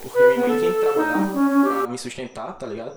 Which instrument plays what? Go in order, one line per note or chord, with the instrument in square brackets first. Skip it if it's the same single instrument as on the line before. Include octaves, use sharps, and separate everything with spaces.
[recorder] B4
B3
A4
A4
A4
D#4
G3
C#4
C#4
G4